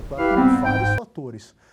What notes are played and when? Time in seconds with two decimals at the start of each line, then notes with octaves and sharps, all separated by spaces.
0.18 E4 G4 B4 F5
0.36 G3 B3 C4
0.64 G#2 G5